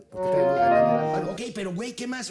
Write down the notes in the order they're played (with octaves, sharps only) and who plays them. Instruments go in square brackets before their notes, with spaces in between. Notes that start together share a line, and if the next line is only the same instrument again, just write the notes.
[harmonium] F#3
F4
[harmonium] A#3 [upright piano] F5
[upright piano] D#5
[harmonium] D#3